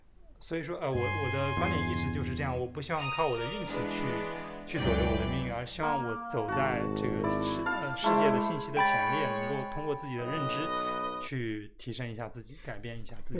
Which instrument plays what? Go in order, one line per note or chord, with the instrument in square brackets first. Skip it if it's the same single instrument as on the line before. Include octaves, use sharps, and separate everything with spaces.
[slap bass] G2 [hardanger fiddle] G#5 C6
[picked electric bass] E2
[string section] A#5 D#6
A#4 D5
E3 G#3 B3 D4
C#2 F#2 E3 F#3 D5 G5
[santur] A#3
[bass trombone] G#1 [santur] F#4 A5
[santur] E4 D5
F5 A5
[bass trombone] G#3 [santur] A3 E4 C5
[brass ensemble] G#3 C#5 [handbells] G5 B5 A6
[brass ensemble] B1 B4 D#5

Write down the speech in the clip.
所以说，呃，我我的观点一直就是这样，我不希望靠我的运气去去左右我的命运，而希望我走在这个世呃世界的信息的前列，能够通过自己的认知去提升一下自己，改变一下自己。